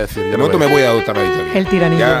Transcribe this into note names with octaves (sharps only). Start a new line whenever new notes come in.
A4
G4
F#4
F#4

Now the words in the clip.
decir. De momento me voy a otra editorial. El tiranillo. Ya